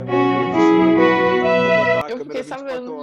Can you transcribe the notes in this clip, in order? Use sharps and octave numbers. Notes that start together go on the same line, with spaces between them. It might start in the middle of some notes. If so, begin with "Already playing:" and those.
Already playing: B2 F#3
C#4 F#4
E4 G#4
F#4 B4
B4 E5